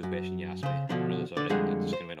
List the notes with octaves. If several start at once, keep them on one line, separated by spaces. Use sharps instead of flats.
F#2
C#3 C5
B2 D3 F3 D4
D3 D5
F2 D3 G3 G#3 G#4 F#5
C5